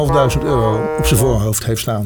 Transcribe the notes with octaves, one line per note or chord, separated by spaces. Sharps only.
E3
D#3
E3
E3
D#3
C#3